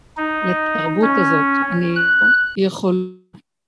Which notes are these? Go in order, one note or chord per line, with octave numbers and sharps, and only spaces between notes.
D#4
C#4
F#6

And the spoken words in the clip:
לתרבות הזאת. אני לא יכול,